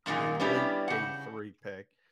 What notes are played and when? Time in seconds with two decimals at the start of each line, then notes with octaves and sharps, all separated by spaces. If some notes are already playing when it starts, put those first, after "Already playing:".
0.06 F#2 A#2 D3 D#3 G#3
0.40 G3 B3 C#4 D4 E4 G4
0.88 C#3 F#5